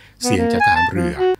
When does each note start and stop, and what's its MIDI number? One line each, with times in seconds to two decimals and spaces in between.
0.23 0.37 59
0.37 0.55 58
0.60 0.71 80
0.76 0.87 81
0.94 1.09 53
1.17 1.32 66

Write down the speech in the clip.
เสียงจากทหารเรือ